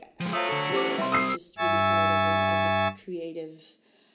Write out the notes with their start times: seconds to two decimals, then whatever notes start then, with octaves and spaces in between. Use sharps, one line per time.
0.21 F3 G#3
0.33 F#3 A3 F4 C5 F5 D#6
0.49 D3 A4
0.73 C#4 D4 G4 C5 D6
0.98 G3 C4 E5 C6
1.12 D#6 E6 C7
1.58 G2 E5 G#5 C#6 E6 A6